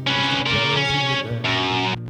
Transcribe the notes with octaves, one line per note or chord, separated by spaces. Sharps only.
C#4 B4
A#4 D5
C#4
F#2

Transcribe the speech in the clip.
watched the gallows in the back.